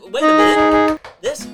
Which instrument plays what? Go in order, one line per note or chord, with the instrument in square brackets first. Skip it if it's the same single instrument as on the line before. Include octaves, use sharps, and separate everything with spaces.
[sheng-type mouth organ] D#4 D#5
G#4
D#4
G#4